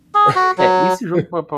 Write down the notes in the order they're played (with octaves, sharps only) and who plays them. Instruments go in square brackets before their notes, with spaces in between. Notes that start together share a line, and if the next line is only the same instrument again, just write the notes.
[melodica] G#4
F#4
F#3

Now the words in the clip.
É, esse jogo,